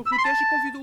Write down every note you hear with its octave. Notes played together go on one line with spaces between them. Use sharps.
E6
B5
C6
A5